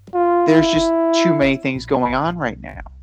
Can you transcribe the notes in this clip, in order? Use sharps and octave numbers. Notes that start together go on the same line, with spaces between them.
F4
E4